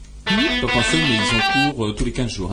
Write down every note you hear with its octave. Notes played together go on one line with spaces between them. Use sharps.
A3
A3
B3
B3
A3
B3
A3
B3
F4
G4
G4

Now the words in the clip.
Hein Donc en somme, ils ont cours euh, tous les 15 jours.